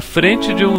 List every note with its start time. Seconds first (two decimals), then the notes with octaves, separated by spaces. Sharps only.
0.18 A3 C#4 E4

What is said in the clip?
frente de um